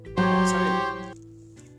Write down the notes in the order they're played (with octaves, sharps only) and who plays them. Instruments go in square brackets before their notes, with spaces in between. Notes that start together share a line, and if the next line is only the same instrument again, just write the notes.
[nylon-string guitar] F#3 [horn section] G4 C5 C#5